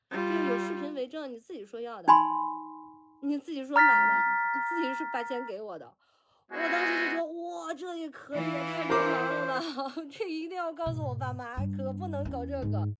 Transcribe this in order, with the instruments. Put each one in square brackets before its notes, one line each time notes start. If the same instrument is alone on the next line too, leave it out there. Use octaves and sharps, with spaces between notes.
[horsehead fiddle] G3 F4
[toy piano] D#4 G#5 B5 C6
[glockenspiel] A#5 F6 A6 B6
[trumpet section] G#3 B3 E4 F#4 C5 G#5
[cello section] E3 E4 F4
[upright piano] A#4 D6 [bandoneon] C5
[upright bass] G#2 B2
G2
E2 C#4
G#2 G#3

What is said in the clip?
这个有视频为证，你自己说要的，你自己说买的，你自己是把钱给我的。我当时就觉得哇，这也可以啊，太流氓了吧！这一定要告诉我爸妈，可不能搞这个，